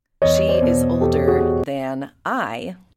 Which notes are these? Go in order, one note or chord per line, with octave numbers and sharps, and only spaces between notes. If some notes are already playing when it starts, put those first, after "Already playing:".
E2 C#5 D#5
C5 D5
B2
E2 G4 A4
F#4 G#4
B2
G4